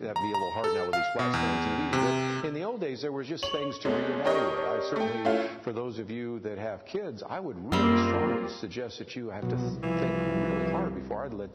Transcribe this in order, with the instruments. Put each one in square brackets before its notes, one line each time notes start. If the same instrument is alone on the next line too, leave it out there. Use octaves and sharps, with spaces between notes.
[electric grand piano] A#5
A#5
A4
F5
B2
E2
C3
[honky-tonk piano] C#5 F7 F#7
E2 G#3 A3 C#4
C#4 D4 G4 A#4 C#5 D#5
A3 G5
A3 C#4 E4 F4
[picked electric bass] F#2 [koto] G3 C4 [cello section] A#3 F4
[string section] C2 [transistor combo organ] B2 F#3
[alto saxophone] E3 [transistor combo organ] F3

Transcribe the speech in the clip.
that'd be a little hard now with these flat screen TVs, but in the old days there was just things to reevaluate. I certainly, for those of you that have kids, I would really strongly suggest that you have to think really hard before I'd let